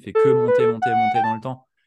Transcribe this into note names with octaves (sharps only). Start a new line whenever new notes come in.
A4
B4
A4
F#5
G5
A5